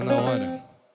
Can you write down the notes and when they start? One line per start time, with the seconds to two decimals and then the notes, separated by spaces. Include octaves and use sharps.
0.01 G3
0.10 C#4
0.18 G#3
0.27 C4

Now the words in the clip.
na hora